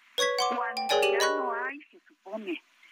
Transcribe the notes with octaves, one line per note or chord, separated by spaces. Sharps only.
B4 C#5 C#6 G#6 B6
F#5 C6 D6
G5
G#4 A#4 C#5 D5 G5 G#5
G4 D#7 F#7
D#5 B5 C#6 F#6